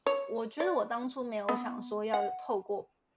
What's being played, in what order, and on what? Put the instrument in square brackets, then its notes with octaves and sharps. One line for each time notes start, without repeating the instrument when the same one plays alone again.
[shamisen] C#5
D5
B3
F#5